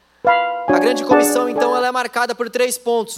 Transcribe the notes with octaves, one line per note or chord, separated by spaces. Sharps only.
B4 F5 B5
D4 F#4 C#5 G#5
D4 G#4 D5 F#5 A5
A4 D5 G#5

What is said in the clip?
A grande comissão, então, ela é marcada por três pontos.